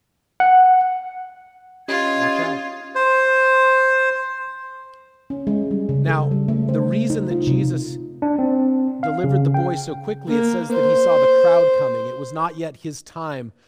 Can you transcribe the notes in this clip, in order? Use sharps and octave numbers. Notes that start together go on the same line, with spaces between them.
F#5
C#4 F4 G4 D#5 G#6
C5
C#4
G#3
G3
C#3
A4
G3
A3
C5
D#4
F4
C3
D4
C4
F5
C#3
G5
A#3
C5